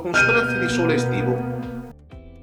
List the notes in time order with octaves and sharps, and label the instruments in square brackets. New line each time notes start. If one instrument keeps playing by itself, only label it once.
[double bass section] B2 A#3 B3 [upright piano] F6 G6 D#7